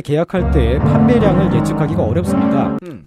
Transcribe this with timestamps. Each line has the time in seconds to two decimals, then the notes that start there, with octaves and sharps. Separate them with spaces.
0.36 C#2 F#2 A#3
0.75 F2 G#2 B2 D3 A3 A#3
1.16 F#1 F#2 D#3 E3 C4 C#4
1.46 D3 D#3 G#3
1.86 F2 G#2
2.26 D3 G3 A3 C4 C#4